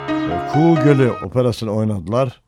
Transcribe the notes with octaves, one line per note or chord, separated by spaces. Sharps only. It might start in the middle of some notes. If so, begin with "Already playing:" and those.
Already playing: C#2
D#4 D#5
F4 F5
F#4 F#5
D#4 D#5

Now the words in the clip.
e, Kuğu Gölü operasını oynadılar.